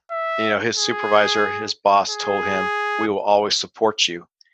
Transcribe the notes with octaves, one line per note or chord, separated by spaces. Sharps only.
E5
G#4
G#4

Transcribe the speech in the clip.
you know, his supervisor, his boss told him, we will always support you.